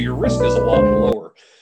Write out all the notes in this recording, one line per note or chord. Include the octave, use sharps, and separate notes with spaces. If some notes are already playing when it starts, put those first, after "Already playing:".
Already playing: B1 B2 A3
B1 B2 A3 D5
B4
B4
D2 D3 G#3 C5